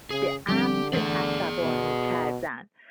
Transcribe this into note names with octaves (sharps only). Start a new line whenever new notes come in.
C#3 G#4
D3 F3 G3 C4 G4
E3 A3 G#4 D5
B2